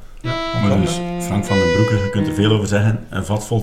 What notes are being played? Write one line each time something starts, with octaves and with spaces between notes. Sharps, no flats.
E4
F3
B4
D#3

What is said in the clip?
Ja. Maar dus Frank van den Broeke, je kunt er veel over zeggen, een vat vol